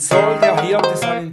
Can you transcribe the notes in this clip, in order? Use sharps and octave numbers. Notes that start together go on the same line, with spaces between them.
D#3 G#3 C#4
E5
A#4 C#5 F#5
F#3 C5
A#3